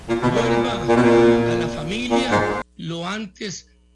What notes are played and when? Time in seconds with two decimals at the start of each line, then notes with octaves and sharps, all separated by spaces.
0.08 A#2
0.23 B2
0.36 A#2
0.48 A#2
0.89 A#2
0.97 B2
1.03 A#2
2.10 A#2
2.30 G#2